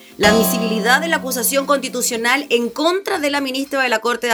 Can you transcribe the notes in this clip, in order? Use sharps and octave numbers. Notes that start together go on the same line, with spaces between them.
F#3 C4 E4 D#5 G#5